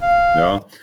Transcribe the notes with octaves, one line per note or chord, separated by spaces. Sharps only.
F5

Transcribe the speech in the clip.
Ja.